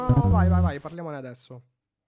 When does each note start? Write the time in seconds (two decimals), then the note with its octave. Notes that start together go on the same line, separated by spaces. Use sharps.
0.09 B2
0.16 C#3
0.24 G2
0.31 F2